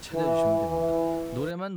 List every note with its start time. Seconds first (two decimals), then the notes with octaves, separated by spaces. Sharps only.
0.13 E3
0.69 E3